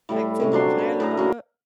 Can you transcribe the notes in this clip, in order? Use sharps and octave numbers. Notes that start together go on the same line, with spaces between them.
A2 G3 A3
C3 G#3 C#4
A#2 F#3 D4 C6
B4
A2 G#4 A#5
F#3 C#4